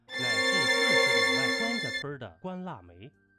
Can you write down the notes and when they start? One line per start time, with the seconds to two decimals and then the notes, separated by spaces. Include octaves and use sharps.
0.14 C4 A#4 C#5 A6 C7